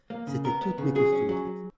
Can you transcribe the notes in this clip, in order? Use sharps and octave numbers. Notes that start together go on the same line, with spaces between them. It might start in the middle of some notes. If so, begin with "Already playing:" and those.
A#3
C#3
B3 A#4
B3
C#3
F#3 G#4
C#4
F#3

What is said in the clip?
c'était toutes mes costumes, en fait.